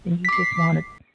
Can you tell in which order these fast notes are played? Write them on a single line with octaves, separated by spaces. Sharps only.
B6 D6 C7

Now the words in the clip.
and you just want to